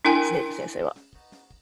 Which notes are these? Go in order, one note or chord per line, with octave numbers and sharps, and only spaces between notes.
D4 E4 A#4 G5 G#5